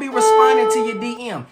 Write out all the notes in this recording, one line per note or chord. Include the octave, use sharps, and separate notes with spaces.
A4